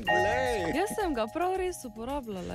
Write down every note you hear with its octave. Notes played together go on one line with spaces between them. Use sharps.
D#5 F#5 G#5 A#6 F7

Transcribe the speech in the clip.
si. Jaz sem ga prav res uporabljala.